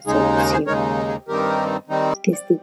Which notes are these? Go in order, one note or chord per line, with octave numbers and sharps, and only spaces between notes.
D#2 C#3 G#3 D#4 G#4
G#4 C5
G#4 C5
D#2 C#3 G#3 D#4 A#4 C#5
G#4
G2 D#3 G3 C4 D#4 G4 A#4
D#3 G3 C4 D#4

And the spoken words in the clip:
solución. Desde